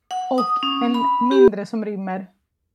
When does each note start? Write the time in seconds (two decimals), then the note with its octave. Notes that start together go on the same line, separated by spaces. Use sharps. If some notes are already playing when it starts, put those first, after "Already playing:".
0.11 F#5
0.38 D#6
0.63 C#4
0.94 B5
1.31 G4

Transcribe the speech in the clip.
Och en mindre som rymmer